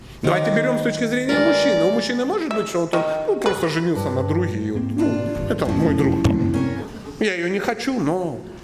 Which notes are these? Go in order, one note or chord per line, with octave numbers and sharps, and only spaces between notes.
D#3 F3 G3
G2 G#3 A#3 A#4 D5
E5
D#3
B4
G2
G#2 A#3 C4
D4 F4
G#1 G2
F1 F#2 A2 F3 C#4
G2 C3 C4 C#4 A#4 C#5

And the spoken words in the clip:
Давайте берем с точки зрения мужчины. У мужчины может быть, что вот он ну, просто женился на друге, и вот, ну, это мой друг. Я ее не хочу, но